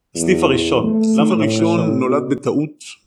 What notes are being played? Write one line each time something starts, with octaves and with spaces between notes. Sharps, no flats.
E2
A3
A2
B2